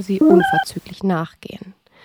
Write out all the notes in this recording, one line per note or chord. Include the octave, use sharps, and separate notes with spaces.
D#4
F4
G5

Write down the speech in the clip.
sie unverzüglich nachgehen.